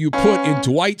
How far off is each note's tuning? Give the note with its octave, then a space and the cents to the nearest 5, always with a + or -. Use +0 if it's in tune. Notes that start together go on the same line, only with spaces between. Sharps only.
C#4 +0 B4 +20 F5 +0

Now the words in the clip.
you put in Dwight